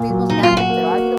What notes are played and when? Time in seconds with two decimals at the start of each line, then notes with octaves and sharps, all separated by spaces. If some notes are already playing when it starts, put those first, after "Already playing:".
Already playing: A#2
0.10 F#3
0.30 A#2 D#4
0.43 F4
0.50 F#3
0.57 F#4
0.70 A#3
0.91 A#3